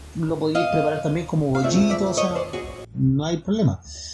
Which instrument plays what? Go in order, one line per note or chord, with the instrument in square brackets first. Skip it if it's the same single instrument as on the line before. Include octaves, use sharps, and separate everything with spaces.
[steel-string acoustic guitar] D#5 F5
F5
C#3 F3 A3 C4 D5 E5
D5 E5
C#5 D#5
C5 D5
F#4 G#4